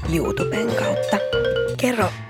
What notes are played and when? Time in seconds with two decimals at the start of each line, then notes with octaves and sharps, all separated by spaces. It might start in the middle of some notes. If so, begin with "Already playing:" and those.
0.13 F4
0.25 G4
0.40 A4
0.56 A#4
0.72 C5
0.84 D5
0.96 C5
1.09 D5
1.20 C5
1.33 A#4
1.45 C5
1.56 A#4